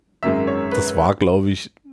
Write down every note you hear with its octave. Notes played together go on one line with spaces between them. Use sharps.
G#1 F#2 D#3 G#3 E5
C#5
B4